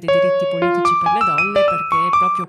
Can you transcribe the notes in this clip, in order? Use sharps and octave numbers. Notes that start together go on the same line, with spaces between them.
C#5
F4
D6
G#5
E6
D#7
D5
E6
C#6
D6